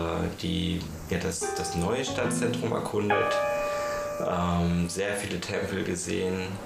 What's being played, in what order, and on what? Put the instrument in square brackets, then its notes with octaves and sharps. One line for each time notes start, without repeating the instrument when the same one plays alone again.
[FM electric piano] D#2
[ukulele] F4 G4 G#4
[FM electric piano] G1 C#5 F#5 [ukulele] C#4
[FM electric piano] E3 A3 B3 [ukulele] E4 F4
[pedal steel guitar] D5 D#5 F#5 G#5